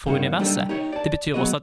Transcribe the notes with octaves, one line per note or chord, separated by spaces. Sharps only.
G2 B2 D#3 F#4 C#5
G3 A#3 D4 D#4 G4 A4
D#4 G4 C#5
D5 A5
F#3 B3 F#4 G#4 D#5